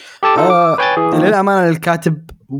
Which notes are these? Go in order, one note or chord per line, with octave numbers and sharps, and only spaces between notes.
G4 A4 A5 D6
D#4 F4 A4
D6
B4 C#5 G5 G#5 G6 A6
E3 G#4
D#3 F3 A#3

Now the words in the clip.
آه للأمانة الكاتب